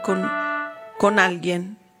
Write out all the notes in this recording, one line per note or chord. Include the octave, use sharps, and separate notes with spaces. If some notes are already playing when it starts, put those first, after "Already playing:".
Already playing: E5
D4
D4
A4